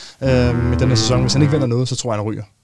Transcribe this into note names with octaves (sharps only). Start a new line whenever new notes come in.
E2
E2
A2
C2
G#2